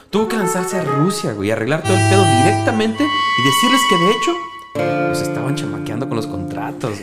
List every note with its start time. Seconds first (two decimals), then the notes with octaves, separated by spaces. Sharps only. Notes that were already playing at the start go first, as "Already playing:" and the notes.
0.12 A4
0.25 F#4
0.39 A4
0.56 F#4
0.70 D#5
0.85 G#4
1.84 G#2 E4 G4
2.99 B5 C#6
4.75 D3 F3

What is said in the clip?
tuvo que lanzarse a Rusia, güey. y Arreglar todo el pedo directamente y decirles que de hecho... Los estaban chamaqueando con los contratos,